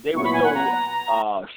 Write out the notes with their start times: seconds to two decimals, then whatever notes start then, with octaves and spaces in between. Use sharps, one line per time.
0.14 A#2 F#3 B3 E4 C#6
0.24 B5
0.33 G#5
0.44 F#5
0.54 A#5